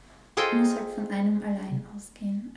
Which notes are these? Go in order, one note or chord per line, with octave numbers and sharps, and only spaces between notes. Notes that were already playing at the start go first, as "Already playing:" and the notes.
F4 G#4 A4 C5 D#5 G5